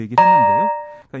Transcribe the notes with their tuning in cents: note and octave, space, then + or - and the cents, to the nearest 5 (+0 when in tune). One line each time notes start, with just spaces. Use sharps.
D5 +15 A#5 +0